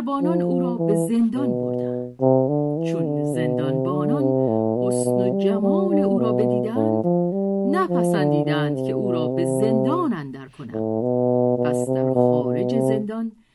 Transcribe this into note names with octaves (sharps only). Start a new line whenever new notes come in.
F3
E3
B2
C3
D3
E3
D3
B2
C3
D3
C3
A2
B2
B2
G3
G3
G3
B2
A2
F3
G3
F3
D3
D3
C3
B2
C3
A2
B2
B2
C3
B2
B2
C3